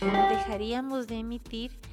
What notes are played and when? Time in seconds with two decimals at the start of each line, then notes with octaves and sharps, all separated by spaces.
0.02 G3
0.08 G#3
0.14 G4